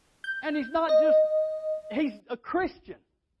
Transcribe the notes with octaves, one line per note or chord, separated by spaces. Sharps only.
G6
D#5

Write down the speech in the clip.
And he's not just, he's a Christian.